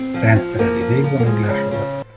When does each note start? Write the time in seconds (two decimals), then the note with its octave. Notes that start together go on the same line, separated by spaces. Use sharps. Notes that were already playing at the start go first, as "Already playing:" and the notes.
Already playing: C4
0.14 F3
0.36 F3
0.59 F3 A#3
0.81 F3
1.04 F3
1.20 A#3
1.26 F3 G#3
1.49 C#3
1.71 C#3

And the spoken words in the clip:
rendszerezi végvonaglásodat,